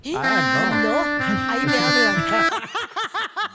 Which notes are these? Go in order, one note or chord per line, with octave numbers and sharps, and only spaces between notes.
C4
D4
C4
D4
E4